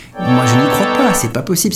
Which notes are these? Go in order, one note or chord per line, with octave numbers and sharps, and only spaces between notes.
B3 D#4 A4 C#5 D5 G5